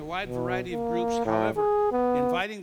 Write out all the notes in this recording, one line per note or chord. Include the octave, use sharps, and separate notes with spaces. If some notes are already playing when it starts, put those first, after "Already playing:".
B2
A#3
A2
G#4
B3